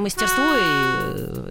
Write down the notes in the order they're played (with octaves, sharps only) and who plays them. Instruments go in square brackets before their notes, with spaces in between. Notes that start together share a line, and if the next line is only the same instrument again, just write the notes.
[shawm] F#4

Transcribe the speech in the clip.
мастерство и э,